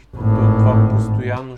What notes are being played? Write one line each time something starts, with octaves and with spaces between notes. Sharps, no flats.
G#1 A2